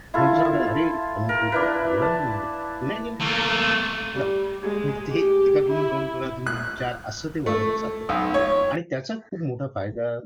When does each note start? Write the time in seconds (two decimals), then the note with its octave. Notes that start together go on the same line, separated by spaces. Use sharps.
0.14 E4 F4 A4
1.29 A#4
1.52 D4 E4 B4
2.02 A5
3.21 A3 A#3
4.15 G3
4.63 G#3
5.11 G4
5.68 E4
6.47 F#6
7.46 A3
8.09 B1
8.34 C#5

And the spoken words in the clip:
आणि सांगतात अरे आम्ही तो प्रोग्राम तुम्ही नाही गेला. म्हणजे ते एकातून दोन दोनातून चार असं ते वाढत जातं. आणि त्याचा खूप मोठा फायदा